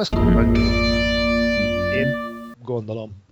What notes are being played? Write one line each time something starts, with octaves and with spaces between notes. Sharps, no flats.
G#1 F2 A#3 F4
D5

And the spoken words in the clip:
ez kurva Hmm. nagyon jó lenne. Uh-huh. Én gondolom.